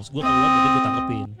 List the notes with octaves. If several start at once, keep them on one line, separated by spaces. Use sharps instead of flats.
C4 D#5